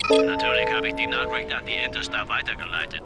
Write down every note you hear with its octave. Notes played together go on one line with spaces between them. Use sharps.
C#4 A4 B4 D#5 A5